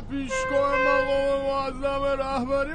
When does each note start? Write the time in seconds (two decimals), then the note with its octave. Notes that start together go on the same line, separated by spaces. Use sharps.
0.30 C5
0.72 C5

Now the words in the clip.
پیشگاه مقام معظم رهبری